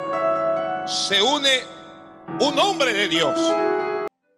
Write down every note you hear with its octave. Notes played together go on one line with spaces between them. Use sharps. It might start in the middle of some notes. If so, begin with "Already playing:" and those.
Already playing: G#1 F#2 E3 C#5 F#5
E5
E5
F#5
E2 E3
E5
E4
G#4
F#4
G#4